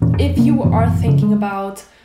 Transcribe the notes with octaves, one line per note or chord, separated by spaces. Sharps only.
E1 A#2 E3 C#4
F2
C3 A#3 D4
A1 F#2 B2 E3
C#3 F3
G#3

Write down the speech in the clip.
if you are thinking about